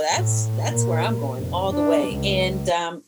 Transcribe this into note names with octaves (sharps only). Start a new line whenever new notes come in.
A2
A#2
F1
D4
C#2